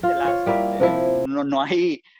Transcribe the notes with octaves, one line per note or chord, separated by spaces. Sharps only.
F4
F4 C#5
G3 A#3 E4 G4
C3 F3 E4